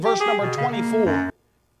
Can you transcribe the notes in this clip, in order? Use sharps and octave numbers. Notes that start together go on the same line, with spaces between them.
G4
G#4
B2
C#3
A#3
F#2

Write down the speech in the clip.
verse number 24